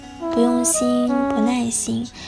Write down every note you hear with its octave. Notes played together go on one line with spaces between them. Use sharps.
E4
D#5
C#4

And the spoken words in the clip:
不用心、不耐心、